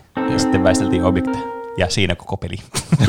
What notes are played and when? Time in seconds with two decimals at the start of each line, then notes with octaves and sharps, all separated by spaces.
0.17 C4 D#4 A4
1.27 A#4